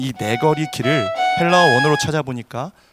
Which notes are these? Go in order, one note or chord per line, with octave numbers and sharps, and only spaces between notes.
F#5
E5
F#5
G#5